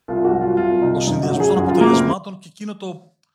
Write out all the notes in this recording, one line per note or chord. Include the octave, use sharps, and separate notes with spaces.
C2 F4
F#4
F#3
F4
C2 F4
C3 D#4
F#2 D#4
F#4
F#3
G#4
F#2 F#4
F4
C#3 A#3
C4